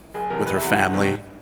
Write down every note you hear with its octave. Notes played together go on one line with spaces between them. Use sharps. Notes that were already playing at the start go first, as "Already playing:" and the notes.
F#1 G#4
E2 C3 A#4
F#1 B4
E5
E2 C3
F#5
F#1
C3 D#3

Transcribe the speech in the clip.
with her family,